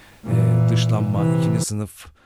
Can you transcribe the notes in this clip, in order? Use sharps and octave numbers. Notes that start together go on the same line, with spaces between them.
A#2 E3
C3 E3